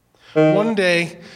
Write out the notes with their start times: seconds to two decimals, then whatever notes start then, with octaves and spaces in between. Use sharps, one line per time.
0.36 D#3